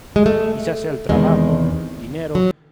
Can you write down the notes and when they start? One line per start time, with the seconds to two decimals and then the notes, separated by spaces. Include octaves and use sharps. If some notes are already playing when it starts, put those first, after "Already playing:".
0.16 G#3
0.26 A3
1.09 E2 C3 D#3 G#3
2.35 F#3